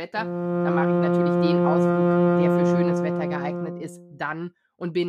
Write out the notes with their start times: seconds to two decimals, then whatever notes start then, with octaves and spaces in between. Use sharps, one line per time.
0.18 F3